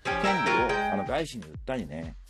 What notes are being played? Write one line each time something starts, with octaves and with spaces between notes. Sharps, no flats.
F3 C#4 G4
E4 A#4 E5 G5
F#3 F4 A#4
G#3 G5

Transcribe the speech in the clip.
権利を、あの、外資に売ったりね、